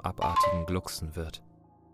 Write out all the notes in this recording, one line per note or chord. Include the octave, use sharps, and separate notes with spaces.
A5
C#6
C6
D5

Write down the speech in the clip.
abartigen Glucksen wird.